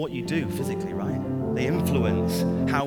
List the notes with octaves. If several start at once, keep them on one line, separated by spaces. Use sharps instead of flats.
F3
G2
F3
G3
G3
G2
C3
C4
D2
F1
F2
F1
F2
F2
C4
C3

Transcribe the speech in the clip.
what you do physically, right? They influence how